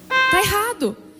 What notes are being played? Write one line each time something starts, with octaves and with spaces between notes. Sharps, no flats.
C5